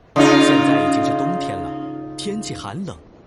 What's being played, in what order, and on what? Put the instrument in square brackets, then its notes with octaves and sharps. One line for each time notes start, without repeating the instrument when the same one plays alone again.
[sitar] C#3 D#4 F4